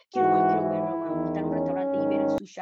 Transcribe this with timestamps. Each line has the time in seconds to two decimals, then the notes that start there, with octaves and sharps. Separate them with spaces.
0.16 G#2 E3 F#4
0.60 E4
1.04 E2 D#3
1.48 C#4
1.93 G#2 D#3